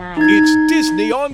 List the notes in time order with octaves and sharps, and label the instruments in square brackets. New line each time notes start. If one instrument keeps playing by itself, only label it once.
[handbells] D#4 G#6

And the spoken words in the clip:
I. It's Disney On